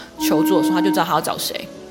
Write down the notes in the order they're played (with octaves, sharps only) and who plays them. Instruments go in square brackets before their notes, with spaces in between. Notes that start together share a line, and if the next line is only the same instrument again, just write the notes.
[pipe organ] D#4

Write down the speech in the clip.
求助的时候，他就知道他要找谁。